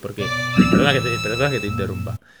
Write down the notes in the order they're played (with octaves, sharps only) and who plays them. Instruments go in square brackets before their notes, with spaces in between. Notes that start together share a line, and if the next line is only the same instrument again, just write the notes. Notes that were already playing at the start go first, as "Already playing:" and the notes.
[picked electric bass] B2 [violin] D5 D6
[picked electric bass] D1 E3 [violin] E6
[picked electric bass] F#2 A#2